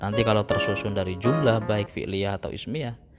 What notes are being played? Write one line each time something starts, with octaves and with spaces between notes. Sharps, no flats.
C#3 C#5
E3 G#3 C#4 F4 D5
C#3
E3 G#3 C#4 F4 D#5
F3